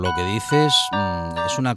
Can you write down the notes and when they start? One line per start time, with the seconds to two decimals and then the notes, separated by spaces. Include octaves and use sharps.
0.05 F#5 B5 F#6
0.49 F#5 B5 F#6
0.93 D5 A#5 D6 G6
1.36 D5 A#5 D6 G6